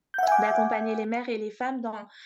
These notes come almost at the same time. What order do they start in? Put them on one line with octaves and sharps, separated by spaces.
G6 F#5 E5 G#5 D6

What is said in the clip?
d'accompagner les mères et les femmes dans,